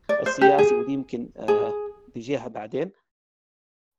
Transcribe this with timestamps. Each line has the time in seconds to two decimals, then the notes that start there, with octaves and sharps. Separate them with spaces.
0.09 D5
0.26 C5
0.41 G4
0.58 G#4
1.48 G#4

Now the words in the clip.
السياسي ودي يمكن آه نجيها بعدين.